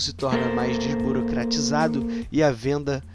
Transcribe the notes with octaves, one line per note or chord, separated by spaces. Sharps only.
A#3 A4 A#4 C5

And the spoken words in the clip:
se torna mais desburocratizado e a venda